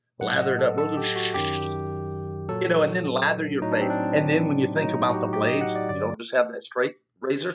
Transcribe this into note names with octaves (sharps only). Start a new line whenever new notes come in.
A2 F#3 F#5
D#5
A4
A4
G4
F#4
F#2 D#3 F#3 G4
A#2 F#3 A4
A2 F#3 D#4
D4
C4
D4
A2 F#3 D#4
F#4
G4
G4
D#5
F#5
D5
G2 D3 F#3 D5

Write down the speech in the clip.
lather it up real good. You know, and then lather your face. And then when you think about the blades, you don't just have that straight razor.